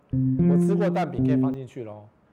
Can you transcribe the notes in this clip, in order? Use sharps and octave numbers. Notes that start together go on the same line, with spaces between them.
C3
F3
C3